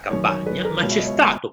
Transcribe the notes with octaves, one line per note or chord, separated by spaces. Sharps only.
F#2 D#3 C#5
C#5
B4
A#4
C#2 B2 C#5
E5
D#5
C#5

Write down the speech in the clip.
campagna, ma c'è stato